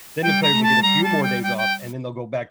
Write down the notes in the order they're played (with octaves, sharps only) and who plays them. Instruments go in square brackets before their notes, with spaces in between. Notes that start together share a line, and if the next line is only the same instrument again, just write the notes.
[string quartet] G3 [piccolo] G5
[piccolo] A#5
[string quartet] A3
[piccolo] A5
[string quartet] G3 [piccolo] A#5
[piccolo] A5
G5
G5
G5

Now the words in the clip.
Then the players will get a few more days off and then they'll go back